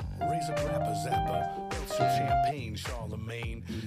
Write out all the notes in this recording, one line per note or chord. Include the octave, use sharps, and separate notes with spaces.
D#3 F5
D5
D#3 D5
D#5
F5
G3 G5
D#5
F5
G5
G3
D#5
C3 F5
F5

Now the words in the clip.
Raise a grappa, zappa. Some champagne, Charlemagne.